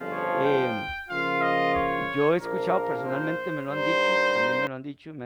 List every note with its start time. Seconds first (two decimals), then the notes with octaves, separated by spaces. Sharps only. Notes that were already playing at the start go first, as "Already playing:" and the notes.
Already playing: G1 F2 C#3 F3
0.12 C#5
0.45 G5
1.09 C#3 F3 A#3 F4 F5
1.42 D#5
1.75 C#5
2.39 A#1 A#2 F3 A#3 A#4
3.04 C5
3.69 G2 G3 A#3 D#4 C5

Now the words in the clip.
Eh, yo he escuchado personalmente, me lo han dicho, a mí me lo han dicho, me